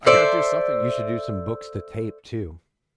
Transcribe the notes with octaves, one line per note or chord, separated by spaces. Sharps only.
A4 C5 D5 E5